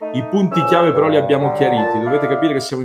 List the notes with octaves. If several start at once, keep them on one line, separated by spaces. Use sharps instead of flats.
A3 D#4
F2 E3 C#4 G#4 E6
G2
D3 F#3 G3
A#2 A5
E4 A4 D5 D#5 F5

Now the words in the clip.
i punti chiave però li abbiamo chiariti. Dovete capire che siamo